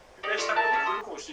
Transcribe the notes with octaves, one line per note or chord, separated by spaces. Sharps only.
D4 D#4 G4 D5
A3 F4 D5
A#4 E5 A5
C#4 G4 G#4 E5
C6 D#6